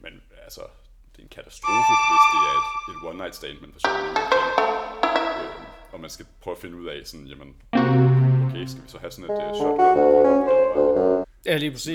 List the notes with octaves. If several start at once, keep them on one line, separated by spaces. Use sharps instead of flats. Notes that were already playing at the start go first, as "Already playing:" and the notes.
A5 D6
G4
A4
C5
A3
E4
E5
C3 A#3 C4 F#4
G#3
D3
F#4
D2
C#4
C5
D2
F#2